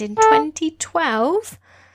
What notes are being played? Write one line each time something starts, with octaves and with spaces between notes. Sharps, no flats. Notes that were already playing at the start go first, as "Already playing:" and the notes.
A4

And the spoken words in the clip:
in 2012,